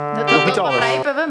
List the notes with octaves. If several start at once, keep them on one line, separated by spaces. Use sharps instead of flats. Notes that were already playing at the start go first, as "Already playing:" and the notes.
Already playing: D3
G4
C3 G4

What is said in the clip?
Dat, Nog dat, niet dat alles. begrijpen we.